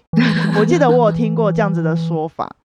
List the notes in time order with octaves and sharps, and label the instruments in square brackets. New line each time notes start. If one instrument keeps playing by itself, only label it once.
[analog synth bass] E3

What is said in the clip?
我记得我有听过这样子的说法。